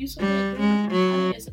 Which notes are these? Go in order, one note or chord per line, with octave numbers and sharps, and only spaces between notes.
G3
G#3
F#3